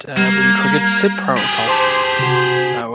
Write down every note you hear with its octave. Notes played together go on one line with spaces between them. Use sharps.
G3 A#3
G4 G#4
C5 A5 C6 D6
C3 F#4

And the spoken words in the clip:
Uh, we triggered SID protocol. So